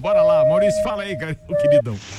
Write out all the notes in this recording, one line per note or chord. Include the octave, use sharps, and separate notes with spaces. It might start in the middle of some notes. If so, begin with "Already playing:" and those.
D#5
D5